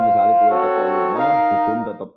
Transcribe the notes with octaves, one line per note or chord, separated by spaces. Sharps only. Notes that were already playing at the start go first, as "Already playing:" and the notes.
Already playing: F4 C5 F5
C4 F#4 A4 C#5
D#4 A#4 F5